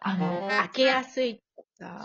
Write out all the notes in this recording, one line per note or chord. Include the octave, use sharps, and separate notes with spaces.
D#3
F3
G3
G#3 C4
C#4